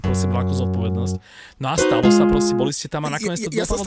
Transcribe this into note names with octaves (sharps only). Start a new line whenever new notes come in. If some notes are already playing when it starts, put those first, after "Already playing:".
F#2
D#4 F#4 B4 C5
G#3 F4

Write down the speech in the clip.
proste ako zodpovednosť. No a stalo sa, proste boli ste tam a nakoniec to ja, ja som s